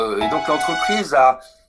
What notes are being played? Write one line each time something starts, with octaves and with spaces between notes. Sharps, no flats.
E5 F#5 G#5